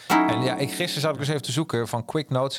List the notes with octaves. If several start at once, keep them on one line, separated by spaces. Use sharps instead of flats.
F#3 A3 C#4 D#4 E4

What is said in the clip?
en ja, ik, gisteren zat ik eens even te zoeken van quick notes.